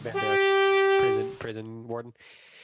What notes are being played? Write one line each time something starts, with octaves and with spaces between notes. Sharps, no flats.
G4